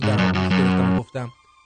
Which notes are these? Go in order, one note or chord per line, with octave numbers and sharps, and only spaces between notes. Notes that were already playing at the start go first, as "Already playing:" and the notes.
G#2
F#2
F#2
F#2